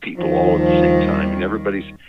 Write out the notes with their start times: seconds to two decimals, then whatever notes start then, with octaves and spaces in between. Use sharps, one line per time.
0.17 D#2 D#3 F3 G3
0.57 F3